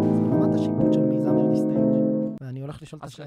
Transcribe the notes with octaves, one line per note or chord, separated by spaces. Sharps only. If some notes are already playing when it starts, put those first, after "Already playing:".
Already playing: A2 E3 B3 D#4 G4
A2 E3 B3 D#4 G4
D#3 A3 C4 D#4 F#4
D#3 A3 C4 D#4 F#4
C3 D#3 A3 C4 D#4